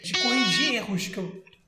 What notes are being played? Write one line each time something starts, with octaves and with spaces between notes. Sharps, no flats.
F#4